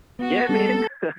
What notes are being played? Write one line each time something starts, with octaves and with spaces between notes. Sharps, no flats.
B3 F#4
G3 A4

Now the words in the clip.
Yeah, man,